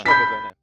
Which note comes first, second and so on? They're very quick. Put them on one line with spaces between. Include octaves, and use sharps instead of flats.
B6 B5 G6